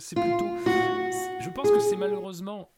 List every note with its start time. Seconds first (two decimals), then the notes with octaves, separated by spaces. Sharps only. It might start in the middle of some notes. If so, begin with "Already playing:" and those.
0.16 F4
0.66 F#4
1.64 G#4